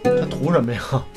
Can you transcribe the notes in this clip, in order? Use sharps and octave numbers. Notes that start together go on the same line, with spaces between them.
D3 F#3 B3 C4